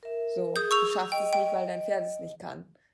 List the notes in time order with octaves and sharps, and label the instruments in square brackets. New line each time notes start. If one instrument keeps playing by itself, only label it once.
[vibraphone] A#4 E5
[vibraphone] G#4 [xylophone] D#6 G6
[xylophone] C#6 E6 F7
[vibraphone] D#5 [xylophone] G5
[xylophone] G5